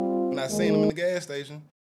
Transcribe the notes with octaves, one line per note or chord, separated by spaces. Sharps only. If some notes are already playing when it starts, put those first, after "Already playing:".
Already playing: G3 C4 F4
D#2 D#3 G#3